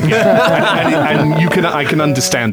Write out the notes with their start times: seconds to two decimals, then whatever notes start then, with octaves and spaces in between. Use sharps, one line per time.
0.12 E4 F#4
1.10 A3
1.99 F#3